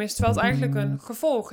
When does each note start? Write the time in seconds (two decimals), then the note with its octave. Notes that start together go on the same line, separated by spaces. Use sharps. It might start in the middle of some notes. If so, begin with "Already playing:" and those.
0.19 G2
0.27 G#2
0.35 G2
0.42 G3
0.50 C#3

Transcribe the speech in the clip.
is, terwijl het eigenlijk een gevolg